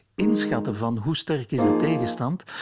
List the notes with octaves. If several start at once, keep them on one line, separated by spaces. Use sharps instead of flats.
D#3 G#3 D#4
F3 A#3 D#4 G#4